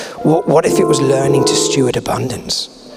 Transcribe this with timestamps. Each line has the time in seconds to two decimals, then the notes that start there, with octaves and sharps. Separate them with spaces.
0.18 B4 F5
0.66 D#3 C4 E4 F4 A4
1.24 D#4 F4 F#4 G#4 A4 B4